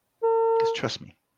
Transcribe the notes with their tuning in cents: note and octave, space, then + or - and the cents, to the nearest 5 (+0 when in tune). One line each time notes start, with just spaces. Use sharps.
A#4 -45